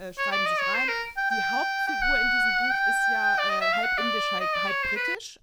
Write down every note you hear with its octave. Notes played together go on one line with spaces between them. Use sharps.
C#5
D5
D#5
C#5
C5
A#4
G5
G5
G5
F#5
G5
D5
D#5
E5
F5
F#5
D5
D#5
D5
C#5
C5
B4